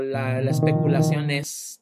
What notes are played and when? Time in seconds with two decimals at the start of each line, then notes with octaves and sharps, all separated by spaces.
0.14 A#2
0.25 B2
0.38 C3
0.50 D#3
0.63 D#3
0.75 F3
0.87 E3
0.99 D#3
1.11 D3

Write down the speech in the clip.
la, especulación es